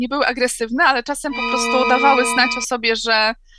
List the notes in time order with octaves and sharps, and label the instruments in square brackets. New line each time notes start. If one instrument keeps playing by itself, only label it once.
[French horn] A#3 [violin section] B5 D#6 [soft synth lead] D7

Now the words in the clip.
nie były agresywne, ale czasem po prostu dawały znać o sobie, że,